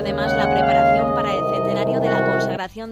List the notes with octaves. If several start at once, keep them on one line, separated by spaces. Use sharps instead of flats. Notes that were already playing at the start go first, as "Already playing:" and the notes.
Already playing: D#2 C#3 G#3
F#5
F5
D#5
C2 C3 D#3 G#3
F#4